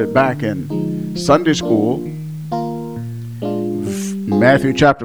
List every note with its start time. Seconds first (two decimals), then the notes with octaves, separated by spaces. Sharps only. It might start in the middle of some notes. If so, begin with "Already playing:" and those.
Already playing: G3 A#3 D#4 A#4
0.25 D3
0.70 F3 G#3 D#4
1.16 F3
1.61 A#3 D4 F4
2.06 D#3
2.52 A#3 F4 A#4
2.96 A#2
3.42 G#3 D4 F4
3.86 G3
4.32 C4 F4 G#4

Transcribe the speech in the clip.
it back in Sunday school, Matthew chapter